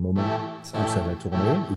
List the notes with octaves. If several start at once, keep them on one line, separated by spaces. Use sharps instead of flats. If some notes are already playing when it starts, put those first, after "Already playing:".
A2 E3 A3 E4 G4
A2 E3 A3 E4 G4
A2 E3 A3 E4 G4